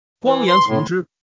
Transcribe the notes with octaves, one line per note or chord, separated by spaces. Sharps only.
E3
C6
A2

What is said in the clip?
光炎从之，